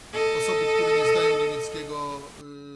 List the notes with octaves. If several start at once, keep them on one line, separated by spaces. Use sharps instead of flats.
A4 D#5